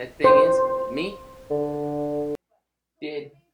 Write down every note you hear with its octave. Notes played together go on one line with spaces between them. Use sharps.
C5
D3